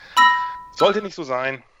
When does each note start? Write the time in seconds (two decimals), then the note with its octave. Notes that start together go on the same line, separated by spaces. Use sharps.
0.17 B5 E6 A#6
0.80 E6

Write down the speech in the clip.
Sollte nicht so sein.